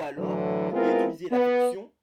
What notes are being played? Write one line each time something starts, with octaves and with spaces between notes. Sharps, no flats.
A2 D3 E3 F#3
G#3 B3 C4 E4 F4 A#4
B3